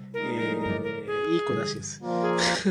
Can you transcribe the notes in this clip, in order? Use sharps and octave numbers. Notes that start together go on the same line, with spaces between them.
A#2 G#3 D#4 A#4
A#4
A#4
A#4
G#4
A#2 F3 A#3 F4 A#4
G#4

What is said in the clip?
えー、いい子だしです。